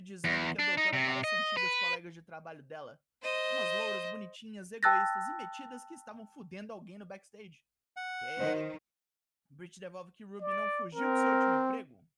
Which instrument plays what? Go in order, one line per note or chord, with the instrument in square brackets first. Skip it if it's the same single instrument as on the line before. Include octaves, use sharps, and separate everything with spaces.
[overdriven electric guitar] E2
D4
D#4
C3
D#5
B4
[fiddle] C5 D#5
[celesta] G5 A5 E6 F#6 A6 A#6
[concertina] F#5
[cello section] D#3 [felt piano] C5 D#5
[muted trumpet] D5
[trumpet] C4 [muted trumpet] A#4